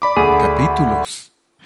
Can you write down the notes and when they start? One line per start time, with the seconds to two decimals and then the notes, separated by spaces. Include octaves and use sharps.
0.02 D5 B5 D6
0.16 D2 G#4